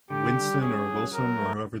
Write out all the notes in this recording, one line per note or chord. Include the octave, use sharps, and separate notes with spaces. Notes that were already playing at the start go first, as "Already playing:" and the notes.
D3 G4
G3
C#4 G#4
F#3
F#3 A#4
A3